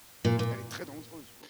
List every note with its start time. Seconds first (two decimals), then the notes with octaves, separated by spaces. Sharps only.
0.25 A#2
0.39 A#2